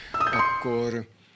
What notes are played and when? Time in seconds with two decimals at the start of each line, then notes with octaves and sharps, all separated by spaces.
0.14 E6
0.20 D#6
0.27 G6
0.33 C#7
0.39 C6